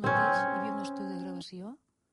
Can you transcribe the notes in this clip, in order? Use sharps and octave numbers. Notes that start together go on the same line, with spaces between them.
C4 C#4